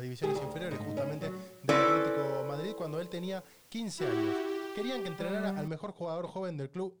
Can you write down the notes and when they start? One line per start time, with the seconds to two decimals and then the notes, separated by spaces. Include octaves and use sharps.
0.23 A3 G4 G#4
0.35 D2
0.71 G#2 D#4
0.97 C#4
1.21 F#3
1.69 C4 C#4 E4 A4 B4 D5
3.98 E4 F#4 G4
4.47 G4
5.18 G3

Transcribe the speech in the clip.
divisiones inferiores, justamente del Atlético Madrid, cuando él tenía 15 años. Querían que entrenara al mejor jugador joven del club.